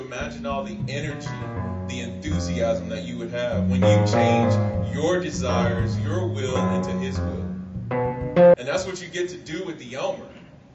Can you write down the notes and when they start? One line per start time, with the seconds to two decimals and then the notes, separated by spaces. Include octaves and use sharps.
0.20 A#3
0.50 G#3
0.80 B2
1.03 D#3
1.10 D3
1.26 B2
1.41 A#2
1.56 F#2
2.26 F#2
2.31 F2
3.52 F#2
3.82 G#2
4.13 A#2
4.43 G#2
4.73 F2
5.34 F2
5.49 F#2
5.64 G#2
5.79 G#2
6.48 F2
6.55 F#2
6.85 F#2
7.15 F2
7.35 F#2
7.75 A#2
7.91 B2
8.05 D3
8.21 D3
8.36 F3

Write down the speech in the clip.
Imagine all the energy the enthusiasm that you would have when you change your desires, your will into His will. And that's what you get to do with the Omer.